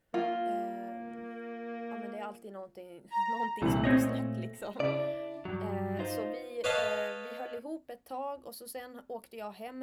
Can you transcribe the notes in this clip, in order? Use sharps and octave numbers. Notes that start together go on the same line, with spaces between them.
A#3 F4
A#5
C2 A#2 A3 F#7
C4 C#5 D#5 A#6
C#3 D4 E4 D5
G2 F#3
D#4 F4 C5
B4 C#5 D#5 F5 A5 B5